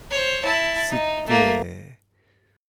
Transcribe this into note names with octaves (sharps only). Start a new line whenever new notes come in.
C5 C#5
E4 A5
D#4
A3 A#3